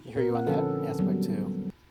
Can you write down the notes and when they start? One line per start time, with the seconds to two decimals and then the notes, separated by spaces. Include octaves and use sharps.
0.16 A#2 A#4
0.31 C4 F#5
0.47 D3 F3 C#4 A4 B4
0.99 F#3 G3 B3
1.29 F#3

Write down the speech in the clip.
I hear you on that aspect too.